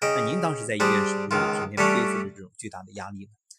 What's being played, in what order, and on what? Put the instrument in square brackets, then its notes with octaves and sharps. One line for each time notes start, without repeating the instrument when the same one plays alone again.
[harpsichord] C#3 D#5 G5
G3 D4 G#4 C5
C#2 D#3 F4
G3 A3 C#4 D4 C#5